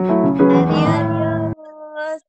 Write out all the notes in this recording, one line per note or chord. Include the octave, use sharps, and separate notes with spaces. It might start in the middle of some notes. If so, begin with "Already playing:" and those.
Already playing: F#3
A3 E4
C#3
F#3 C#4 G#4 B4
E2
D#3 G#3
A2